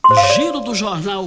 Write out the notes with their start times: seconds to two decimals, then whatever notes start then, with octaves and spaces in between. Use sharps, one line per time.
0.04 C6
0.11 C5
0.17 F5
0.23 C#5
0.30 D5